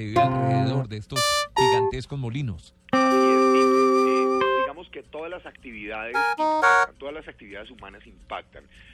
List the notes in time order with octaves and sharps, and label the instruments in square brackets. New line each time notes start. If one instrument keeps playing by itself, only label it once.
[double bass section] C3 [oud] F4
[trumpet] D5
[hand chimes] G4 A5 [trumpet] A#5
[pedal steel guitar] C4 [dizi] D6
[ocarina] G4
[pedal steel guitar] C5
[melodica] A#4 G#5
D#4
A#4 C#5 F#5